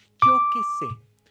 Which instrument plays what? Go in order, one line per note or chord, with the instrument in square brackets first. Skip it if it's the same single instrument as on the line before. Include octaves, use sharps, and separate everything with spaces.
[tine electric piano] D6